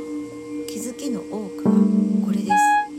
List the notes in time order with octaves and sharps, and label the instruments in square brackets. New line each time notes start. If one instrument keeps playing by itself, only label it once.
[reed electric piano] G3 A3
[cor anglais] G#5